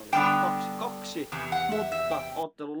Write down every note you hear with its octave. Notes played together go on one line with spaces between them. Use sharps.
D3 G3 B3 D4 G5
E2 C3
F#5
E5
E5
G5